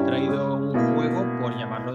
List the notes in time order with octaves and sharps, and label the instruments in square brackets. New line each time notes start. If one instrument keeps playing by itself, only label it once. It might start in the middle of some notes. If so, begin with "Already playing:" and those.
Already playing: [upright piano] G2 G3 C#4 E4
C#3 G#3 C#4
B2 A#3 E4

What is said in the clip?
traído un juego, por llamarlo